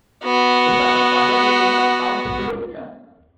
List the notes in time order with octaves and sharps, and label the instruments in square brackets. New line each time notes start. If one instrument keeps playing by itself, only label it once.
[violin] B3 F#4